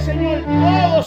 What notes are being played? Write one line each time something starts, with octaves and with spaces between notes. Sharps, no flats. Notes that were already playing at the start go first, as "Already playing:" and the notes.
Already playing: D2 D3
E4
G2 E3 D4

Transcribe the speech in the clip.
Señor todos